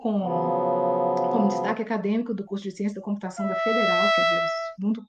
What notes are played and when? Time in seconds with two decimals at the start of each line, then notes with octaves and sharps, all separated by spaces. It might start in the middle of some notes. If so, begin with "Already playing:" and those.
0.20 C#3 F3 F#3 B3
3.39 E5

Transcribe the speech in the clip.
com como destaque acadêmico do curso de Ciência da Computação da Federal, quer dizer, o segundo